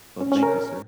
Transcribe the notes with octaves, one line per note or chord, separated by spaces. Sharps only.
C#4
C#4
A#4